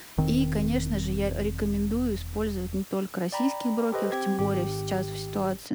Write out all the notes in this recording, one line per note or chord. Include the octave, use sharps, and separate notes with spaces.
E1 D#3 C4
D5 G5 A#5 B5
G4 A4 B4 C5 D#5
C4 G4 G#6
G#1 G4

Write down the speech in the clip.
И, конечно же, я рекомендую использовать не только российских брокеров, тем более сейчас в ситуации,